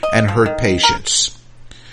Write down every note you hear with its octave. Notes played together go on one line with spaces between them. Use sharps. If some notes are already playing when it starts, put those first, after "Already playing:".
D#5
F3
D#3
A#4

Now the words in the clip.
and hurt patients.